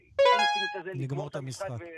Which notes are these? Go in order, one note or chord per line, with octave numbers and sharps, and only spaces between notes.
C#5
B4
F5
G#5